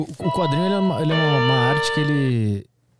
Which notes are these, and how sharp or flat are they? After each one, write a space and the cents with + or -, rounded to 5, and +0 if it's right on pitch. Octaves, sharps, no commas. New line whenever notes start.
E5 +0 B5 -15
A#4 -25 D5 +10